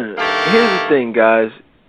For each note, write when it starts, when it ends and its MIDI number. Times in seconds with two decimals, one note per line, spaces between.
0.17 0.88 43
0.17 0.88 51
0.17 0.88 57
0.17 0.88 58
0.17 0.88 67